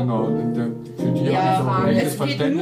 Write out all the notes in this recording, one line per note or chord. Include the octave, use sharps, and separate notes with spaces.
D#3 A#3 F4 A4
D3 F3 C4 D#4 G4
A#2 G3 A#3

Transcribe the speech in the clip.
genau für die Ja, habe ich auch echtes Verständnis.